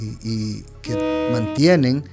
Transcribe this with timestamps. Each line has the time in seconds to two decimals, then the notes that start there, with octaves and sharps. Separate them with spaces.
0.90 D#4 B4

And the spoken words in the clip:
y, que mantienen